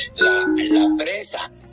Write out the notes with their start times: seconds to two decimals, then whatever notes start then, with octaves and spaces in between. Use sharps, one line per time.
0.21 F#4 F#6
0.47 D#4
0.71 D#4